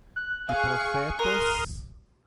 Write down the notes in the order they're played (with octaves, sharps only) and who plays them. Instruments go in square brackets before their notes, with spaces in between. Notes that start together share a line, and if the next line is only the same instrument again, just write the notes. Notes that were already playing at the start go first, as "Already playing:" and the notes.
[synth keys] F#6
[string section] G#4 C#6 [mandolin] F5
[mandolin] A#4 [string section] C6 D#6 F6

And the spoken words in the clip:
e profetas